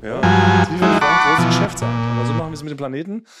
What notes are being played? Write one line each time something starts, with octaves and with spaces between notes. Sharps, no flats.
G2 F3 F#3 G#5
F#3 G#3 D#4 E4
F#5 A5 B5 C#6 D6
B2 E3 F3
A#2